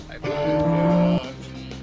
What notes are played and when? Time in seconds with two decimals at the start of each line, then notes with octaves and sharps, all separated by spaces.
0.24 D3 D4
0.45 D#3
0.65 E3
0.85 F3